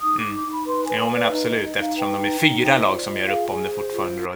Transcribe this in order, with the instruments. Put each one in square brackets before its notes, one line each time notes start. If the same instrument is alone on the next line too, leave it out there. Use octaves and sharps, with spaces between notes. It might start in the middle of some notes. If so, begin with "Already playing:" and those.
[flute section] D#4 D#6
D6
D#4
D6
D#4
B5
B4 C6
B4 G#5
G#5
B4 D5
F5
D#4 D#5
D#5
D#4
D#5
D#4 F5
B4 G5
D#4
D#4
C5 G5
F4 D#5
D5
F4 D#5
G#4 F5
G#4 G#5
C5
F4